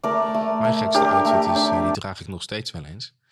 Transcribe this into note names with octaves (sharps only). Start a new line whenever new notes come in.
A3 A#4 D5
A3
A3
D4 G4 A#4
A3
D4